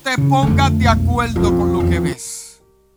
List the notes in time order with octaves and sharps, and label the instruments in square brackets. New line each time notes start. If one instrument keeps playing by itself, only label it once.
[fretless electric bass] C#3
[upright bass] F2 A3 [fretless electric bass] D3
[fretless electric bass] E1 B1
[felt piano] F2 [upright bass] C#4
[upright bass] E2